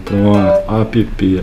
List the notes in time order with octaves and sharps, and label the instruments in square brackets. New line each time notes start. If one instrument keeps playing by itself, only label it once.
[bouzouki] E3
G3 B3